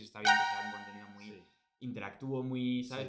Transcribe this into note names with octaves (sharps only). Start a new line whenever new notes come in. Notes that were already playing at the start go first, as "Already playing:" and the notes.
F#5 G5 A#5